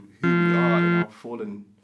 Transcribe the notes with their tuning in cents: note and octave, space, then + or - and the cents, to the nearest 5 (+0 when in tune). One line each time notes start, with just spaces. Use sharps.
F3 -20